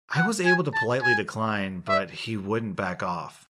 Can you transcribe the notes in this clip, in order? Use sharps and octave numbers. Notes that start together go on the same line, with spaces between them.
F#5
G#5
A5
G#5
E5